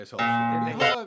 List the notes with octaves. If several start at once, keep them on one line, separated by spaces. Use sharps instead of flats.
A#2
A4 D#5 F5 F#5